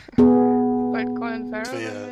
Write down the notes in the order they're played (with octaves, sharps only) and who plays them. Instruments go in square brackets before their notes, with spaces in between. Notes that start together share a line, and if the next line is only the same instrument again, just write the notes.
[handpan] B3 G#4